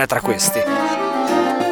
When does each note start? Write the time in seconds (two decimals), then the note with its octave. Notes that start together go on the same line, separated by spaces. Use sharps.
0.22 G3
0.38 G3
0.52 D5
0.65 C#4
0.79 D#4
0.98 G4
1.12 C4
1.30 D#4
1.43 C4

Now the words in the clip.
è tra questi.